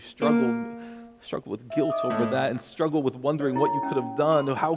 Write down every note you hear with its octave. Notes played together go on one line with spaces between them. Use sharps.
A#3
E5
D#5 D6 D#6
A2 A#3
C#5
E4
C#4
C6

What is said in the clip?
struggle struggle with guilt over that, and struggle with wondering what you could have done, how